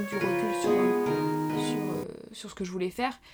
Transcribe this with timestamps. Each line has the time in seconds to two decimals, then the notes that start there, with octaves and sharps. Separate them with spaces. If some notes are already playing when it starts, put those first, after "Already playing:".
Already playing: C#5
0.12 A#4
0.21 F3 B4
0.64 G#3 B3 G#4
1.06 D#3 A#4
1.49 G#3 B3 B4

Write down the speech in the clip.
du recul sur, euh, sur, euh, sur ce que je voulais faire,